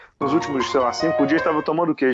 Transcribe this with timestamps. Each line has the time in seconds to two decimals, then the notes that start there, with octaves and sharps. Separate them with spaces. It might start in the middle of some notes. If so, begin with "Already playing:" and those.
0.21 A#2 F#3 C#6
0.40 A#5
0.60 C6
0.80 F#5
1.00 D#5
1.19 C#5
1.38 C5